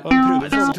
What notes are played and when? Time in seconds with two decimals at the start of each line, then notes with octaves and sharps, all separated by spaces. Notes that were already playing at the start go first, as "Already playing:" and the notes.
0.11 C4
0.52 C#4